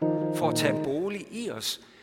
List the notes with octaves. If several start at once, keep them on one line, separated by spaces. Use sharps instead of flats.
D#3 F3 D#4
F3
A#2
G#3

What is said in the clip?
for at tage bolig i os,